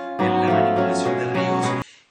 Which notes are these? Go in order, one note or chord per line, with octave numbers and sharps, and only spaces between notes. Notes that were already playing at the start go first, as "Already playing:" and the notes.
Already playing: C#4 F4
G#2 F#3 B3 F#4
F3 A3 F4
F#3 C#4 F4
B2 G#3 C#4
B2 F#3 C#4 F#4
B2 G#3 B3